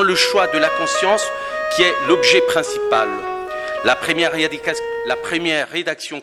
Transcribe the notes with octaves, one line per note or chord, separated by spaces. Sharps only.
B4
D#5
C#5
D#5
C#5
D#5
C#5
B4
G#4
F#4
F#4
D#5
C#5
B4
A#4
A#4